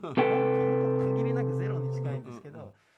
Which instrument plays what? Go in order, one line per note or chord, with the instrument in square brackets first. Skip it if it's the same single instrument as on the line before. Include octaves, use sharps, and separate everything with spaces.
[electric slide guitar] C3 A4 B4 G5